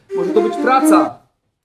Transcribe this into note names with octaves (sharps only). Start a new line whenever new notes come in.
G4
D#4
F4
D4
D#4